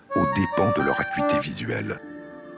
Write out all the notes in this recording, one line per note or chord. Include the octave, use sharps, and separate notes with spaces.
C#5
A#5
D5
G5
D4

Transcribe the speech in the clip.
aux dépens de leur acuité visuelle.